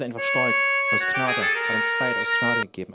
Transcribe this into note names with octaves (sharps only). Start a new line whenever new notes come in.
C#5
F#4
G4
G#4
A4
A#4
A#4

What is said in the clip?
einfach stark, aus Gnade, hat uns Freiheit aus Gnade gegeben,